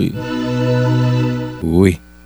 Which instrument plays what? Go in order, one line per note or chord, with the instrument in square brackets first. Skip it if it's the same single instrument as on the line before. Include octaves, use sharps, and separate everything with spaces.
[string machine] B2 D#4 B4 A5 E6 F#6